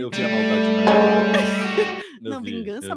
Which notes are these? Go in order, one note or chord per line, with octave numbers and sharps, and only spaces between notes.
G3 A3
G#3 C#4
F#4 G4